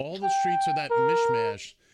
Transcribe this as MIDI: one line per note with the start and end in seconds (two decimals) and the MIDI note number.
0.23 0.82 79
0.91 1.50 70